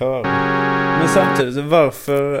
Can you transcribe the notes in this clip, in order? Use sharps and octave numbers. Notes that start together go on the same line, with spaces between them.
C#3 F#3 C#4 G4 G#4 A#4